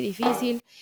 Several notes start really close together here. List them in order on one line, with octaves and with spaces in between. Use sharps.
E3 B3 G3